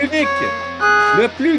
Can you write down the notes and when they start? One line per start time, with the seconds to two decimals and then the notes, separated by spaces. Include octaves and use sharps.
0.23 C#5
0.81 G#4 F#6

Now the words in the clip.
unique le plus